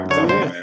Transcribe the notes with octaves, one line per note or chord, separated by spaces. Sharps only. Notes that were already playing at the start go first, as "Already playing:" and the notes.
Already playing: F#2
D3 C#5
C5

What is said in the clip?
I'm telling you, man.